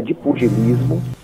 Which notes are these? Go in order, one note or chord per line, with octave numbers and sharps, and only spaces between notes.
B2 D3 F3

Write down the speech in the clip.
de Pugilismo,